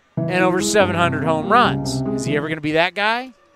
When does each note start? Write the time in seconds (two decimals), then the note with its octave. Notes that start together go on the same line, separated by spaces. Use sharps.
0.17 E3
0.39 E4
0.59 G#3
0.80 G2
1.01 C3
1.23 A#3
1.43 G3
1.64 C#2
1.84 C3
2.06 G#3
2.26 E3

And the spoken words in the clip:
and over 700 home runs, is he ever going to be that guy?